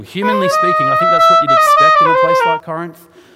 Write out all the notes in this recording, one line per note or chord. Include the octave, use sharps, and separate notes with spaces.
B4
C5
C#5
D#5
E5
E5
E5
D#5
D5
D#5
D5
B4
C5
C5
A#4